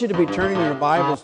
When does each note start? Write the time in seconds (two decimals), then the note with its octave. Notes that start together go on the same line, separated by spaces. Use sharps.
0.14 F2
0.28 G2
0.41 A2
0.55 A2
0.96 C#3